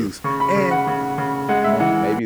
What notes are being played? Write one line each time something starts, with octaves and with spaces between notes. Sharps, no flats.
C#3 C#6
B5
C#3
F#5
C#3
C#3
G#3 F#5
E5
E3 F#5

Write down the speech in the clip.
abuse. And you know, maybe